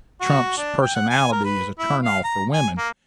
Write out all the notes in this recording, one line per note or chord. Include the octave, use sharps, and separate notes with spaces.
F#4
D4
G5
F#5
G#5
A#4
B4
E4
F5
A#5
G#5
A#3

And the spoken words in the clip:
Trump's personality is a turnoff for women.